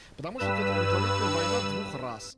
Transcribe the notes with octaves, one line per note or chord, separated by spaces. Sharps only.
G2 B4 E6